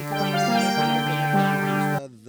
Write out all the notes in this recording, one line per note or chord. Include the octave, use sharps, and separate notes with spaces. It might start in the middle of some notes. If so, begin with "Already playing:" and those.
Already playing: D3
G5
G3
F5
A#3
G5
D3
D3
G3
D3